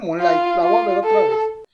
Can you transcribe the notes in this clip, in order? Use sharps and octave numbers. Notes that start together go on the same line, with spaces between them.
F4
F4
A4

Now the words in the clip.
Moonlight, la voy a ver otra vez.